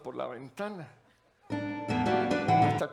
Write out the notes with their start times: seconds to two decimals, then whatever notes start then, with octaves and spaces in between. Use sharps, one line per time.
1.50 D4 A#4
1.88 E2 A#3 B3 A4
2.05 E3 A#3 F#4 G4 D5
2.30 D4 B4 D5
2.48 D#2 E3 F#5 G5
2.62 D3 E3 A#5